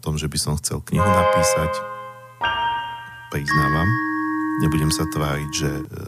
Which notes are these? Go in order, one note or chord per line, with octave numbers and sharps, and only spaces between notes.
G#3 C5
A#5 D6 G6 F7
D#4 C#6 G#6 A#6